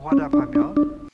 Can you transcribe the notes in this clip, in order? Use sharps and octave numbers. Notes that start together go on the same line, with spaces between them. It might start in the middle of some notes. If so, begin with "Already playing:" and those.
C#4
D4
D4
D4